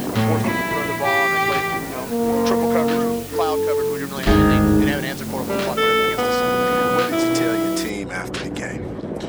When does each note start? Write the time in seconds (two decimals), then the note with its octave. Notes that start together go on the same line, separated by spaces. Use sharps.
0.14 A2
0.47 E4
1.04 G4
2.10 A#3
3.34 A4
4.27 G1 D2 G#2 D#3 D4 G#4
5.49 G3
5.77 A4
6.18 B3
7.12 E4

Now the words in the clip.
forced us to throw the ball, and they played, you know, triple coverage, cloud coverage. We didn't really have anything, didn't have an answer for it with the clock against us. What did you tell your team after the game?